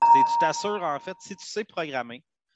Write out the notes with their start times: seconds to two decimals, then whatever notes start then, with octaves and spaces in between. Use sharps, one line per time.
0.02 A#5